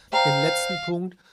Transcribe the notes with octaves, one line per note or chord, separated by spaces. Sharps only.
C5 D5 F5 G5 A#5